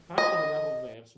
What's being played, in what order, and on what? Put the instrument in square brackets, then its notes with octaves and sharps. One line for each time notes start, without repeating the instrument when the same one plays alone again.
[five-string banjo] D#5